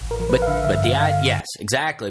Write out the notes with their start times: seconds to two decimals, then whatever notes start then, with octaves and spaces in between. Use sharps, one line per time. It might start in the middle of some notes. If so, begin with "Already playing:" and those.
Already playing: A1
0.11 A#4
0.20 F3
0.30 B4
0.42 F5
0.47 D3 E5
0.65 E5
0.74 G2
0.84 F5
1.01 D3 F5